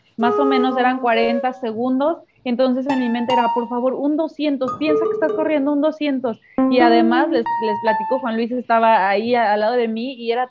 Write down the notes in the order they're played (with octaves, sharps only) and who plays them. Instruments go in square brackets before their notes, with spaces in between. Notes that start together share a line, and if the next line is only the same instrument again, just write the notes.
[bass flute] G#4
C4
C#5
[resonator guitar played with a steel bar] A5
A#5
[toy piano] D#6
A4
G#4
G#4
[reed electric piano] C4
E4
A#5
A5